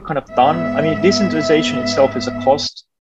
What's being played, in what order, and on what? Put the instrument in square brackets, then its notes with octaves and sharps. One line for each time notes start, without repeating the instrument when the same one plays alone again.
[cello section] G#2 G#3 B3 E5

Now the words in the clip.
kind of done. I mean, decentralization itself is a cost